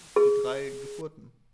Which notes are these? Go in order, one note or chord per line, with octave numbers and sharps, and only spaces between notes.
G#4